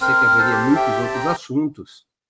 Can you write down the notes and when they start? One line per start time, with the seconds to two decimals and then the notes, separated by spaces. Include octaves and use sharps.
0.01 C4 A#4
0.26 C4
0.38 A4 C5
0.52 G4
0.75 G4 E5 G5
1.02 C4 A5
1.14 G5 A#5